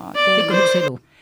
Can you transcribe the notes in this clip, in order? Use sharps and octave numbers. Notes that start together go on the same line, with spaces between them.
D5
C5